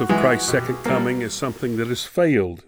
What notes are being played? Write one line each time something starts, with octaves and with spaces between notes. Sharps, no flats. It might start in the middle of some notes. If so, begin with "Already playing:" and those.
Already playing: F#4
E3 G#3
B2 G4
G#4
G3 A#3 A4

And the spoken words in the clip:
of Christ's second coming is something that has failed,